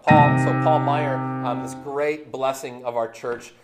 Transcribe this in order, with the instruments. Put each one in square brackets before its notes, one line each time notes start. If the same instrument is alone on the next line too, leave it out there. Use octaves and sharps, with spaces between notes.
[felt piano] C3 D#3 A#6 D#7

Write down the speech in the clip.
Paul, so Paul Maier, um, this great blessing of our church.